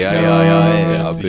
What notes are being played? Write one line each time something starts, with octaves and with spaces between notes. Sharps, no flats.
E3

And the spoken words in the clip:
Ja, ja, ja, ja, Dort aber.